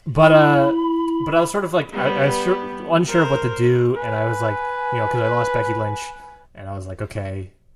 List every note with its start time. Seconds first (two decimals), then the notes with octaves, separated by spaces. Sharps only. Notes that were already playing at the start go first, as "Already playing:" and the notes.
0.19 E4 B5
1.93 G3 B3
3.08 A#4 C5
3.96 B4 G#5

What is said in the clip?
But uh, but I was sort of like I, I was sure, unsure of what to do, and I was like, you know, because I lost Becky Lynch, and I was like, okay,